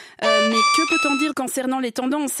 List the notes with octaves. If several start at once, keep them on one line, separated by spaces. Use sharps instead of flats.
D5
D6
E6